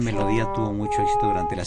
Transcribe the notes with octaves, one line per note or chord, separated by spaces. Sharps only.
G3
G#4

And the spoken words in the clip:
melodía tuvo mucho éxito durante la